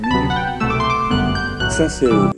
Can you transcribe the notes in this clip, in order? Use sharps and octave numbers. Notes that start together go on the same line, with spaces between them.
A5
D2 C3 F#3 B3 B5
F#5
G5
C2 B2 A3 E6
D6
C6
D6
G1 F#2 D3 G3 B3 F#6
G6
B1 A2 F#3 F#6
E6
C3 E3 G3 D6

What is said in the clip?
minutes. Ça, c'est